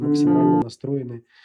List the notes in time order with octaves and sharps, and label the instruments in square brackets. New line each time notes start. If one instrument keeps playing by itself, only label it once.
[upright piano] D3
F3